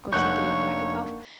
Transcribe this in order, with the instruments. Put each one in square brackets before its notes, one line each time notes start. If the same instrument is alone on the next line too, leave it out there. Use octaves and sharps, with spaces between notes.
[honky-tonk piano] F1 F#6 G6 [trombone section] A#3 D4 [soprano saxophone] C#5 [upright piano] F#5 C#6